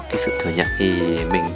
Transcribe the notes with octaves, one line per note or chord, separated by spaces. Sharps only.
B4
C#7
A6
E4
B4
A5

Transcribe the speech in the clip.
cái sự thừa nhận. Thì mình